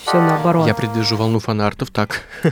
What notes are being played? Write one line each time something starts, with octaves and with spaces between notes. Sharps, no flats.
F4 G4 A4 D5 D#5 F#5
A#3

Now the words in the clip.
все наоборот. Я предвижу волну фанартов, так.